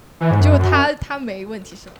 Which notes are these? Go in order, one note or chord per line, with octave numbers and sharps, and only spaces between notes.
E3
G#2
F#2
F#2